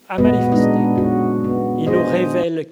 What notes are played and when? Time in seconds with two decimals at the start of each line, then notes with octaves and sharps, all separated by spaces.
0.18 A#2 G#3 B3 F#4 B4 D#5
0.52 G#3 B3 D4 D#4 D#5
0.95 C#4 F#4
1.44 B3
1.87 D4 G#4 C5 D#5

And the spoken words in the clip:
a manifesté. Il nous révèle